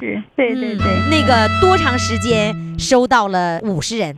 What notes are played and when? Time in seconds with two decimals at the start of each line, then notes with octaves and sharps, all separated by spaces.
0.79 F#2 A3 E5
2.30 E3